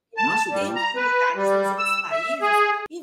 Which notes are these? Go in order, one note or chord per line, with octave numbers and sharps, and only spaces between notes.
A5
G3
A#5
B4
G3
E6
E5
G#4